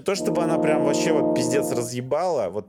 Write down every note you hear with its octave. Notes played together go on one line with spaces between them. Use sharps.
D#2 F3 A#3 D#4 D#5